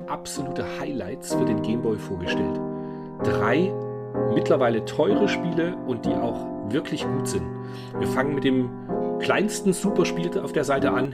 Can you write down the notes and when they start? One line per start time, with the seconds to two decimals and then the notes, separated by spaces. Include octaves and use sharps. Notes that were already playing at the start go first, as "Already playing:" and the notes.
Already playing: F3 C4
0.35 F3 C4 F4
1.30 D#3 G3 B3 D#4
2.25 D#3 G3 B3 D#4
3.19 B2 G#3 C4
4.14 B2 G#3 C4
5.09 C3 F3 B3 D4
6.04 C3 F3 B3 D4
6.99 B2 G3 B3
7.94 B2 G3 B3
8.89 F3 G#3 B3
9.84 F3 G#3 B3
10.78 C3 G3 D4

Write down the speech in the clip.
absolute Highlights für den Gameboy vorgestellt. Drei mittlerweile teure Spiele und die auch wirklich gut sind. Wir fangen mit dem kleinsten Superspiel auf der Seite an,